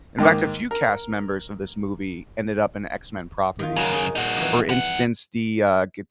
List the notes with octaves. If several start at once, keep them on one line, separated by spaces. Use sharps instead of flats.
G#2 D#3 A#3 D6
A#4
D#3 F4
F#2 C#3 F#4 A#4 C#5
D#4 G#4
A#2 D#4 F#4
F2 E3
G2 F#5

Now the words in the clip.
In fact, a few cast members of this movie ended up in X Men properties. For instance, the uh,